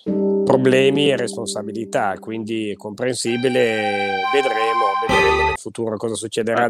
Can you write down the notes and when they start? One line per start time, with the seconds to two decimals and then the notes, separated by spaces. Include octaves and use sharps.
0.06 G3 C#4 D#4 A4
3.29 G5
4.24 C6
5.09 D2 C4 G4 A4 A5 D#6 B6